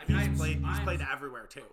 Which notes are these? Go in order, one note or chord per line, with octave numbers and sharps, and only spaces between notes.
D#2 C#3 G#3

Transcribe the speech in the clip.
I mean, he's am- played. He's I am- played everywhere too.